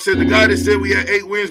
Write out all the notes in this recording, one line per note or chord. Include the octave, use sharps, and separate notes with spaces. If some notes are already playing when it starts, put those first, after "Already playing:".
F2 B3 C#4 F4 F#4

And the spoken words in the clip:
said the guy that said we had eight wins